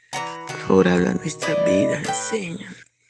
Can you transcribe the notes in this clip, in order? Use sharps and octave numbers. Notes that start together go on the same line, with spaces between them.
E3 C4 F#5 A#5
D#3 F#4
E4 B4 D5 D#5
A2 B4 G5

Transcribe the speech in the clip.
Por favor, habla nuestra vida, enséñanos,